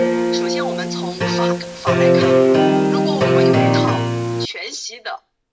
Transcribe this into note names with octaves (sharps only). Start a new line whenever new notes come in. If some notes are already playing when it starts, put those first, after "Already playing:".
Already playing: F3 A#3
F3 A#3
C3 F3
C3 F3
D#3 G3
C3 F3
A#2 D#3
A#2